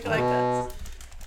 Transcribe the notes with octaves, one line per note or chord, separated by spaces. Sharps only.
G2
D#3
B2